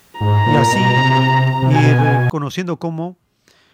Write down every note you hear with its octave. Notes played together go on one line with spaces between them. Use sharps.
G#2 A#5
A#2
B2
C3
C3
B2 G#5